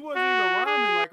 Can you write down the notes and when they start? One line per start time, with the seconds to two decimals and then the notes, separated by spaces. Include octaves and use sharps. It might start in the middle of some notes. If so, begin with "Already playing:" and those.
0.16 F#4
0.66 G#4